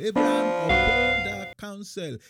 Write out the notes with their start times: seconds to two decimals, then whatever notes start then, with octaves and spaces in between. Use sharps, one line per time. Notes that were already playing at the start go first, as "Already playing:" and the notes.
0.16 F3 B3 D4 C5 D5 B5
0.69 B1 G2 B3 F#4 F5